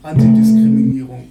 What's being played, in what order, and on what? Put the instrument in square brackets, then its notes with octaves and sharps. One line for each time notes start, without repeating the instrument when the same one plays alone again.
[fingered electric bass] C3 A3